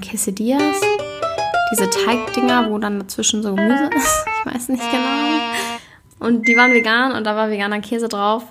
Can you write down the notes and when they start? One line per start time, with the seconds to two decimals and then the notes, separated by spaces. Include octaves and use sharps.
0.59 G4
0.82 G#4
0.99 D4
1.22 E5
1.38 G#5
1.54 F5
1.78 A#4
1.95 G3
2.12 A3
2.27 G4
2.48 E4
3.58 E4
3.70 C#4
3.92 A#4
4.05 D#5
4.27 A4
4.80 A#3
6.44 C7